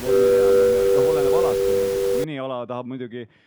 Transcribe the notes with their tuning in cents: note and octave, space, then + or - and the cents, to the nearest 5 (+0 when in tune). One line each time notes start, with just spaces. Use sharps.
G4 +0 B4 -15